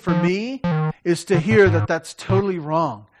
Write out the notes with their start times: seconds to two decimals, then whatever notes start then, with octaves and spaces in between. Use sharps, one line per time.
0.08 F3
0.64 F3
0.71 D#3
1.34 D3
1.51 A#2
1.66 G#2
2.30 A#2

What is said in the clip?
for me is to hear that that's totally wrong.